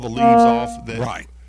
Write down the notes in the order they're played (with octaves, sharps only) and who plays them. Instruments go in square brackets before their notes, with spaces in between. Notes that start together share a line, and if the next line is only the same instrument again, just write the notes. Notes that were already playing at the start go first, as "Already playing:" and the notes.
[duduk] A#3